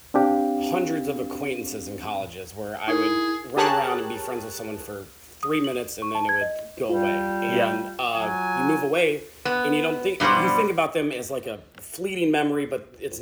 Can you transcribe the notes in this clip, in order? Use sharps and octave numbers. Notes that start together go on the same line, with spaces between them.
C4 D4 G4 F5
D#4 E4 G#4 A#4
G4 G#4 A#4 C#5 A5 F#6
D#6
F#7
C#6
A5
G#6
D#5
G3 F4
F#3 G#5
B3
G2 B2 G3 B3 C5